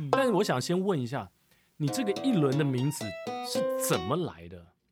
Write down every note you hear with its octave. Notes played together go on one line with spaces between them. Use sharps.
C4
G#2
E2
C#3
A#5
E5
B3
C4
F#4